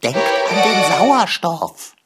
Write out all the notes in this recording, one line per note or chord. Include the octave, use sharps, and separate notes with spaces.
E4 G4 A#4 B4 C#5
F#4 A4 D5 D#5 F#5 D7